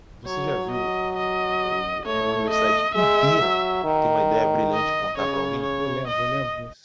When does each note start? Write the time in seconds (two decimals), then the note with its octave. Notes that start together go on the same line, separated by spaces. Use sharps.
0.27 F#3 C#5
0.71 D#5
1.17 D#5
2.06 A3 C#5
2.51 D#5
2.95 G#3 E5
3.40 F#3
3.84 D#3
4.74 D#5
5.18 C#3 C#5
5.63 C#5
6.08 D#5